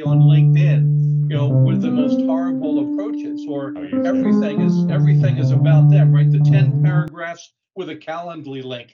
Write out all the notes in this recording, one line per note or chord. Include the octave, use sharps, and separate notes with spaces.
D3
C3
C3
G3
B3
C4
D4
C4
G#3
F3
D3
B2
C3
D3
D3
D3
C3
D3
D#3